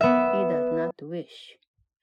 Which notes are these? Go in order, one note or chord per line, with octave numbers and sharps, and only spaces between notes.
B3 E5